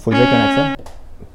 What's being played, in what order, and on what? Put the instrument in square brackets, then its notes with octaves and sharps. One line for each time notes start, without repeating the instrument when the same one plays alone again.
[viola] C#4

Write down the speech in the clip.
faut le dire avec un accent.